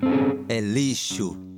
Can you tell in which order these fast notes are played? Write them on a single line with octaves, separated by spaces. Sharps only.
C4 A4 C#4 G#4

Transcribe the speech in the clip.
é lixo,